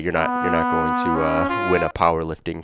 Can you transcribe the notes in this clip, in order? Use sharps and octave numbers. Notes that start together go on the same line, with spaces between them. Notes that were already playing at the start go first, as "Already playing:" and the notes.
B3
C#4
F4